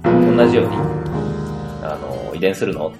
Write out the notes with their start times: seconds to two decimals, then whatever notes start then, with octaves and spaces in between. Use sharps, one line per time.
0.04 B1 A#2 F3 G#3 B3
0.39 A#1 G#2 F3
0.76 D#2 D3 F#3 A#3
1.12 D#2 D3 G#3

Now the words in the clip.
同じように、あの、遺伝するの？